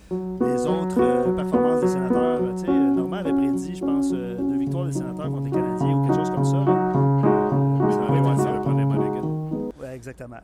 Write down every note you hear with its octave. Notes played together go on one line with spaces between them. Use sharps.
F#3
B3 F#4
F#3
B3 F#4
F#3
B3 F#4
F#3
B3 F#4
F#3
C#4 F#4
F#3
C#4 F#4
F#3
C#4 F#4
F#3
C#4 F#4
C#3
F#3 D#4 F#4
C#3
F#3 D#4 F#4
C#3
F#3 D#4 F#4
C#3
F#3 D#4 F#4
C#3
G#3 D#4 F#4
C#3
G#3 D#4 F#4
C#3
G#3 D#4 F#4
C#3
G#3 D#4 F#4
D#3
G#3 B3 D#4